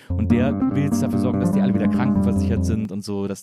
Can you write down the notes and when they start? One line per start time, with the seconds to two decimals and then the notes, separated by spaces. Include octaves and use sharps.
0.10 F2
0.30 G2 A#3
0.50 G2
0.61 C4
0.71 G2
0.92 G2 A#3
1.13 G2
1.34 G2
1.44 F3
1.53 G2 G3
1.74 G2
1.85 G#3
1.94 G2
2.05 G#3
2.15 F2 G3
2.36 F2
2.57 F2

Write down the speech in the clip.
Und der will jetzt dafür sorgen, dass die alle wieder krankenversichert sind und so, dass